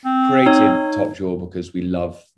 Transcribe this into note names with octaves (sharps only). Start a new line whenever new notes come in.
C4
D#4 C#5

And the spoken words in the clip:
created Top Jaw because we love